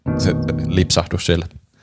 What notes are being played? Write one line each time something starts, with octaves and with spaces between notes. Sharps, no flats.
F1 A#1 B2 D#3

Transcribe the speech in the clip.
se lipsahdus siellä